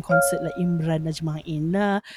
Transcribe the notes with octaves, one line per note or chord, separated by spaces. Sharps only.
C#5 F5 F6